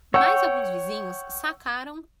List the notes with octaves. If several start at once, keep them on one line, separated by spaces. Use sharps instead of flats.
C#5 F#5 G5 C#6 E6